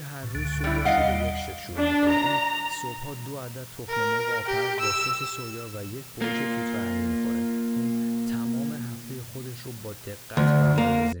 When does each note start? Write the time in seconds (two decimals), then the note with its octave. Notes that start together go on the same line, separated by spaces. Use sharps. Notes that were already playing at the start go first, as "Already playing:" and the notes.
0.23 A2
0.35 C#2 D3
0.64 G3 E4
0.85 D#2 G3 D#5 F5 F#5
1.77 D4
2.09 A#5
3.89 A#4
4.46 G4
4.80 E6
6.22 A#3 F4
10.37 D2
10.78 A#3